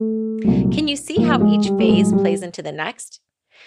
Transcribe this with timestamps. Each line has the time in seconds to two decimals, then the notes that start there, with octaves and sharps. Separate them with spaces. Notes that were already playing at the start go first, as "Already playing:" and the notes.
Already playing: A3
0.44 C2 A#2 F#3
1.16 G#2 F3 A#3
1.41 G#3
1.65 G3
1.79 A3
1.89 A2 F#3 G#3
2.12 G3